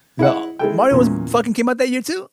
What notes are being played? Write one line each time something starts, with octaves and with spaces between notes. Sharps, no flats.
E4 G#4 D#5 F#5
G#3 E4 A4 G5
E2 A#2 C#4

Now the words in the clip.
"Oh, Mario was fucking came out that year too.